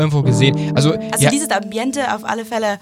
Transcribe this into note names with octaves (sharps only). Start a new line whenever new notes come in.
D#3 G3 D4
A3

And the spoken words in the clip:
irgendwo gesehen. Also, Also ja, dieses Ambiente auf alle Fälle.